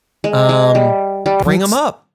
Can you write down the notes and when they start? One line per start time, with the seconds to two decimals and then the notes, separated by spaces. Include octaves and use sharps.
0.24 G#3
0.49 G#3
0.75 G3
1.26 G3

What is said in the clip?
Um, bring them up.